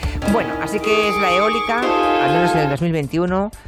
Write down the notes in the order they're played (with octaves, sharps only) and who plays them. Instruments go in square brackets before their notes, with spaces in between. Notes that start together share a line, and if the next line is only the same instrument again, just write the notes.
[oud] D#3 E4 [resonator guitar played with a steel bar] C#4
[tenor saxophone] G#4 [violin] C#6 D6
[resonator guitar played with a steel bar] D#4 G4 C5 [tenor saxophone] F4 [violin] A4 G#5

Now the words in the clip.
Bueno, así que es la eólica, al menos en el 2021,